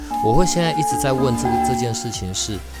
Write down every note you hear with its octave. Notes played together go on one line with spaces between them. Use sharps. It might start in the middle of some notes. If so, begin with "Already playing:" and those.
Already playing: D4
A#3 G#5
F#4
A4 G#5
D4
A#3
F#4 G5